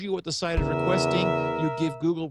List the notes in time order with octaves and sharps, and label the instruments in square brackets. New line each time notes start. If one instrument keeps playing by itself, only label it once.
[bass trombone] E2 [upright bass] C#3 [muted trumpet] A#4 [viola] E5